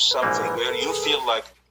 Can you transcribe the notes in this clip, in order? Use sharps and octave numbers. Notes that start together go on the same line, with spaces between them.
B4
A#1 G#2 E3 G3 A#3 C5
B4
B4
A#4
A4
G#4
G#4
A4